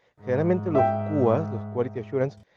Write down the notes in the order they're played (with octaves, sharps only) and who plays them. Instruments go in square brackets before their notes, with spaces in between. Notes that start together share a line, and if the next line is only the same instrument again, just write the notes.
[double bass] G#2
[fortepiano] E5 G5